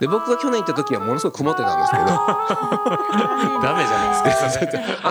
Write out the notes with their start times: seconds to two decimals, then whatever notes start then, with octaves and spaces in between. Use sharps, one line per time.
0.06 E4 D6
0.76 G#4
0.91 G#4
1.00 A4
1.46 F#4 C#6
1.64 G5
1.69 G4
1.81 G#5
1.88 F#4
1.92 G4
1.99 A5
2.15 G#4 A#5
2.39 A4
2.55 A4
2.62 G#4
3.55 B5
3.72 G5
3.90 G5
4.07 F#5
4.24 G4 E5